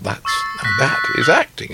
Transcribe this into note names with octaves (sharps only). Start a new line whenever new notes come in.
C#6 E6 A6 C7
F#6 A#6 B6
E6 F#6 A#6 F7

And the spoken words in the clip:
That's now that is acting.